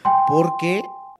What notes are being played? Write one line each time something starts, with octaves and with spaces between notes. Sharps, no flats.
G5 G#5 C6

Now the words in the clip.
porque